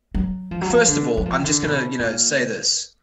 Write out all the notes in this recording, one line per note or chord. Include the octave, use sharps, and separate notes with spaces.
F#3
F3
F#3
F3
D3
F#3
F3
D3
B2
A#2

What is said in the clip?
first of all, I'm just gonna you know say this.